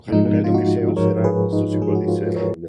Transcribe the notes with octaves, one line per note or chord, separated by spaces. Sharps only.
G#2 F3 G#3 D#4
F4
D#4 F#4
G#2 F3 G#3 A#4 C#5
G#4 B4
D#4
G#2 F3 G#3 G#4
F#4
F4
A#4 C#5